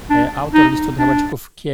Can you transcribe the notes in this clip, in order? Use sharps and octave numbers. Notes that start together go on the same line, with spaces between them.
D4
D#4
D4